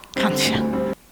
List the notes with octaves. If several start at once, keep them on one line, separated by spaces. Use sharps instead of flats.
G3 C4
D3
D2
D2
G3 C4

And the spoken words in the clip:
kanskje,